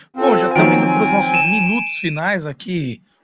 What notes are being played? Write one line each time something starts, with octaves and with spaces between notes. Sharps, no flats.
C4 F4 A4
D#3 F3 F#3 G#5 D7
D#7 E7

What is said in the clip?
Bom, já estamos indo para os nossos minutos finais aqui